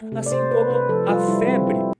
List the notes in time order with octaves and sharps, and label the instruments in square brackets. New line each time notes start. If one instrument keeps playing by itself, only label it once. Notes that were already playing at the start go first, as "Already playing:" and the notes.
Already playing: [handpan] A3
C3
D5
C3 C5
C3 B4
C3 B4
F3 A4
G3 F4
G3 E4
G3 C4
G3 E4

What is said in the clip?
Assim como a febre,